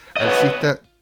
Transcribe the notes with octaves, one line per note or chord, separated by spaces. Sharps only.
B4 C#5 D#5 F#5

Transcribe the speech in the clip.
alcista,